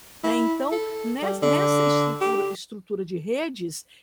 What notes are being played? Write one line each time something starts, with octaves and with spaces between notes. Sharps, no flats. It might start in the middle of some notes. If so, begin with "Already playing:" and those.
E4
A4
G3
D3
G4